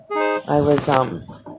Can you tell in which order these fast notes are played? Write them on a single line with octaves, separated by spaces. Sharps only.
G#4 D#4 C5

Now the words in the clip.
I was um,